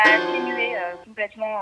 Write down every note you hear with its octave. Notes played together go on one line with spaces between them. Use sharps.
F3 F4 F#4 C5 C#5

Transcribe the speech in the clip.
a atténué euh, complètement.